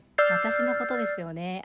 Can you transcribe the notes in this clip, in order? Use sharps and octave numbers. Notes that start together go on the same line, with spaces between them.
D5 E6 F6 G6 A6 C7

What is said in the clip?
私のことですよね。